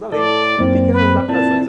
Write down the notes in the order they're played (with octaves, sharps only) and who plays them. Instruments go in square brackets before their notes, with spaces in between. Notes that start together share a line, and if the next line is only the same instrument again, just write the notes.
[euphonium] A2 [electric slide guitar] A4 [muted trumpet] D5
[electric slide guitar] F#2 A#3 [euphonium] C4
[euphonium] C4 [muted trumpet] B4
[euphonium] A#2 [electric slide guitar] C4 E4 D5 [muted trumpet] A5